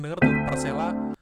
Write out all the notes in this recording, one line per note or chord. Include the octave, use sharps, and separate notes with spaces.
D2 D3 C4 G6 B6 D#7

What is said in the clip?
dengar tuh Persela